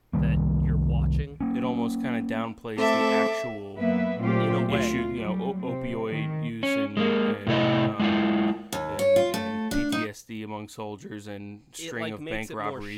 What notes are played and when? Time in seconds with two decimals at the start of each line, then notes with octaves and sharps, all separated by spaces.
0.13 C2 D#3 G3 A#3
1.41 A#3 C#4
2.78 A3 C4 A4 E5 D6
3.78 F#2 A#3 B3 B4 E5
4.20 A#2 F#3 A3 C4 F4 G4
4.66 D2 F4
5.16 F#3 G3
5.61 C3 C4
6.11 D#3
6.63 C#4
6.97 G#3 A#3
7.47 A2 C3 A3 E4 D#5
7.99 G#3 E4 F4
8.72 D#2
8.99 C#5
9.16 F4
9.34 A3
9.71 D4
9.92 D#4